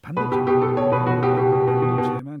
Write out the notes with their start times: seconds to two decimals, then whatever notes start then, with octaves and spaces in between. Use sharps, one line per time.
0.17 B2 B4
0.32 B2 G4
0.47 B2 G4
0.62 B2 A4
0.77 B2 C#5
0.92 B2 B4
1.07 B2 F#4
1.22 B2 G4
1.37 B2 G4
1.52 B2
1.67 B2
1.82 B2
1.98 B2